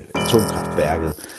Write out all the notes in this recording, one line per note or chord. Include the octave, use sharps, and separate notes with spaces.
E1 D7 F#7